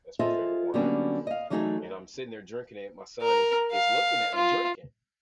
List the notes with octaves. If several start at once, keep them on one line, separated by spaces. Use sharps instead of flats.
F4 G#4 A4 C5 D#5 E5
D3 F#3 G3 A#3 B3 C#4
D#5 F5
E3 F#3 A3 D#4 G#4 A4
A#4
F5
F4